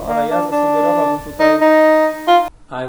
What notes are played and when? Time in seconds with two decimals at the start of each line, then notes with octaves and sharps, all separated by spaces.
0.09 A#3
0.31 D4
0.52 D4
1.40 D#4
1.61 D#4
2.27 F4